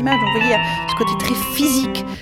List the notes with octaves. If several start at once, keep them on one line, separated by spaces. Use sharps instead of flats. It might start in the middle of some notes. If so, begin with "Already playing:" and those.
Already playing: C#3
C4 B5
A#5
E3
A5
E3 A#5
E3
C6
G3 C#6
C4
C4
C4
G3